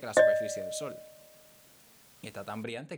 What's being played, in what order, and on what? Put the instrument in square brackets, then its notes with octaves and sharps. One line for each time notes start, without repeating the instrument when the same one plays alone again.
[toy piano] D5 D#5